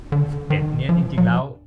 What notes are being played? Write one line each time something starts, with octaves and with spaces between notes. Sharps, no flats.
D3
D#3
F3
F#3
F3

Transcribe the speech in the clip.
11 เนี่ยจริงๆแล้ว